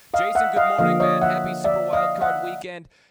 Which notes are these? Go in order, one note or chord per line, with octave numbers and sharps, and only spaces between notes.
D#5 F5
E5 F#5
D#5 F5
D3 F3 A#3 D#5 F5
C#5 D#5
E5 F#5
D5 E5
D#5 F5
E5 F#5